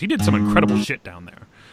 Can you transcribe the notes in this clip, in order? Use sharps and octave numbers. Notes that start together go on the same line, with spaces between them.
G#2
B2